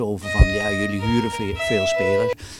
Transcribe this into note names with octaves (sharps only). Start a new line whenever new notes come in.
D#5
A#4
E5
B4